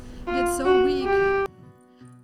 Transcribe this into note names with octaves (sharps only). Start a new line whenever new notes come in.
F4
F#4
G4